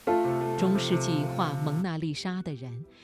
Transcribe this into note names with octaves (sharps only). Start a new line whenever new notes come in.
A3 F4 A4
C3
A3
F3
C3
C3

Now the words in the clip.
中世纪画蒙娜丽莎的人，